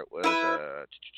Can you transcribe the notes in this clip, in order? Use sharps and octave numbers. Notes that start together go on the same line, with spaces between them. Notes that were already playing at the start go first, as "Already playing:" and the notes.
E4 B4 E5